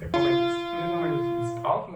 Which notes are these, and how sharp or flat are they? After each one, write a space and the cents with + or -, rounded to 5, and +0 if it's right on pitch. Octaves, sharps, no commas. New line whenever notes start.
F4 -30